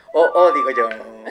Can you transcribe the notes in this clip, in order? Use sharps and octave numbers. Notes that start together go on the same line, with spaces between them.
E5
F#6
D6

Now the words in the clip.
O, o digo yo.